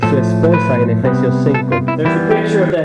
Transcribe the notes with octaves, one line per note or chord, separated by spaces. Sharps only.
A2 F3 A3 A4
B4
C3 G3 B3
A4
F4
E4
E3 G3 B3 E4
G4